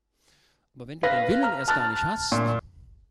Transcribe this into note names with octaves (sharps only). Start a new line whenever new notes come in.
B4 F5 A#6 B6
A#5 F6
A5 F6 F#6 A6
A#2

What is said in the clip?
Aber wenn du den Willen erst gar nicht hast,